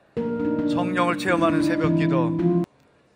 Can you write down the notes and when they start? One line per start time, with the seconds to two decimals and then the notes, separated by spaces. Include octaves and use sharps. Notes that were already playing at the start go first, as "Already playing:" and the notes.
0.17 F3 A3 A#3 D4 A#4
0.40 D4
0.45 D#4
0.59 D4
0.72 B2 G3 B3 D4
1.27 D#3 G#3 C#4 E4
1.38 D#4
1.50 D4
1.60 D#4
1.83 C3 D#3 E3 G#3 C4 E4
2.39 F3 G#3 C#4 F4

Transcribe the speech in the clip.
성령을 체험하는 새벽 기도,